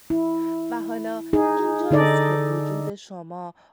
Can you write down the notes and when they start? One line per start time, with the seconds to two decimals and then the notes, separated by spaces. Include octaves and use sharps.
0.10 E4
1.33 D#4 G#4
1.91 D3 D#4 A4 D5 D#5